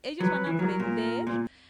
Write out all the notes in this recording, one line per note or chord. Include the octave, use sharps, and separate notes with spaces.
F#3 B4
E3
F#3 A#4
A#2
A#2